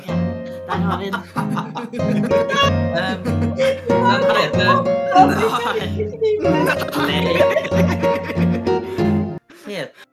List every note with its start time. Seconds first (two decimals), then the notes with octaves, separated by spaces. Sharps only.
0.08 F#2 F3 A#3 C5 D#5
0.72 F#2 F3 A#3
1.35 C3 D#3 G#3
1.99 C3 D#3 G#3 C5 D#5
2.31 A#4 C#5
2.63 F#2 D#3 A#3 C5 D#5
3.26 F#2 D#3 A#3
3.90 A#2 F#3 A#3 A#4 C#5
4.22 A#4 C#5
4.53 A#2 F#3 A#3 C5 D#5
4.85 C#5 F5
5.17 F#2 D#3 G#3
5.81 F#2 D#3 G#3
6.44 F2 D#3 F#3 C#5 F5
6.76 C5 D#5
6.98 G#4
7.08 F2 D#3 F#3 A#4
7.26 C5
7.39 A#4 C#5
7.71 F#2 F3 A#3 A#4 C#5
8.03 A#4 C#5
8.35 F#2 F3 A#3
8.67 F#4 A#4
8.98 F#2 D#3 G#3 F4 G#4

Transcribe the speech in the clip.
Okay. Der har vi den. Um, Den heter Nei. nei. Heter